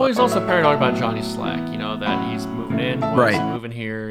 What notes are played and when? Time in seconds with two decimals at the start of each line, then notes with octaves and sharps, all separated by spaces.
0.16 A2 F#3 A3 C#5
0.32 E5
0.48 E5 A5
0.64 E5 A5
0.80 A2 F#3 B3
1.43 E3 B3
2.06 A2 F#3 C#4 F#5 B5
2.70 C#3 E3 A3
3.02 E5 A5
3.34 E3 C#4 F#5 B5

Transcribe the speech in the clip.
Well, he's also paranoid about Johnny Sack. You know that he's moving in. Why is Right. he moving here?